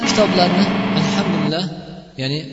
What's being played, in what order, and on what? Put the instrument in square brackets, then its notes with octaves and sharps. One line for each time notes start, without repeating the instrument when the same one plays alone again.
[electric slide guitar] G3 A3 C#4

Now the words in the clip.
kitoblarni alhamdulillah ya'ni